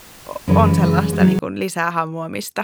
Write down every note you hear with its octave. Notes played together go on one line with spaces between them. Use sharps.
F#2 C#3 E3
G#3
G#3
F#3